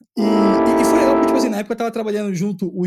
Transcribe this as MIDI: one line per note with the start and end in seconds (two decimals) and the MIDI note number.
0.20 1.51 58
0.20 1.51 61
0.20 1.51 63
0.20 1.51 64
0.20 1.51 67
0.20 1.51 69